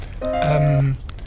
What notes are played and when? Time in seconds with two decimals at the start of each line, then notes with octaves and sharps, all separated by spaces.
0.21 C4 D#5
0.33 F5
0.45 D#5